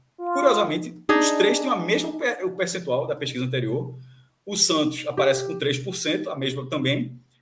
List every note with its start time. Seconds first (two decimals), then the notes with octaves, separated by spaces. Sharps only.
0.19 F4
1.09 D4 D#4 G#4
5.17 G4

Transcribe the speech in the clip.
Curiosamente, os três têm a mesma o percentual da pesquisa anterior. O Santos aparece com 3%, a mesma também.